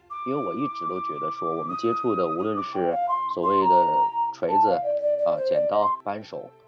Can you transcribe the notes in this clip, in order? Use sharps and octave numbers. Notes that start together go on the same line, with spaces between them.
D6
D#6
D#6
D6
G5
F5
C6
C6
A#5
A5
F5
D5
D5
D5
C5
D5
D#5
C6